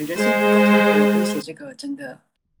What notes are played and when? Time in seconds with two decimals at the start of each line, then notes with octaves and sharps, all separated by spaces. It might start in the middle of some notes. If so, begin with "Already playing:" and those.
0.16 G#3 C5